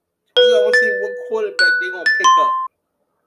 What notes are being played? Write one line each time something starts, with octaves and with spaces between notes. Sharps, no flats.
B4
A6
F#6
A6
C6